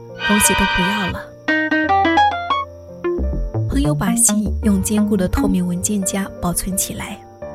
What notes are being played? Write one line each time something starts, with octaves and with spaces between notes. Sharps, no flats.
A#5 B5 D6 D#6 F#6 G6
D#4
D#4
G4
E4
G#5
F5
C#6
F4
C2
F1
A2
A#1
D3
A#3
G#3
D2
G#3
C#4